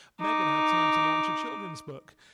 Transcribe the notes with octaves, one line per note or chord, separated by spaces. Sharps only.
D#4 D6